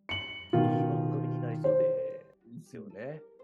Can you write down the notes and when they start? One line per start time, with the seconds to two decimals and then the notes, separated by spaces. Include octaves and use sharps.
0.09 C#7 F#7
0.53 B2 D#3 F4
1.64 C5